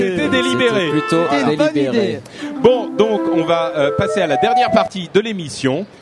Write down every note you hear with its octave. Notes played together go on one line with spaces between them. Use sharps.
F4
A4
D4
C4
E4
C5
E4
C5
A4
D#5
F#5
E5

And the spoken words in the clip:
C'était délibéré. C'était plutôt C'était une bonne délibéré. idée. Bon, donc on va euh, passer à la dernière partie de l'émission,